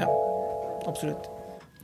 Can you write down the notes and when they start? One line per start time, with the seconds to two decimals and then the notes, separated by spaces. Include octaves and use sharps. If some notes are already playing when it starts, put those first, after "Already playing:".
0.05 A4 B4 D5 E5 F5 G#5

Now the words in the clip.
Ja, absolutt.